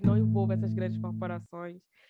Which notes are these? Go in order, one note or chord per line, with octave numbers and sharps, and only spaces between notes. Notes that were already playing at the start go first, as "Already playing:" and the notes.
A2 E3